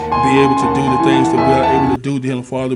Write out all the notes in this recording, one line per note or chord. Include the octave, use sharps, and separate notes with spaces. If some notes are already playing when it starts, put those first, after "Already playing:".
Already playing: D#2 F#5 A5
G#5 C6
C#3
G#5 C6
C6
D#2 F#5 A5
G#5 C6
E3
F#5 A5
E2 E5 G#5
F#5 A5
C#3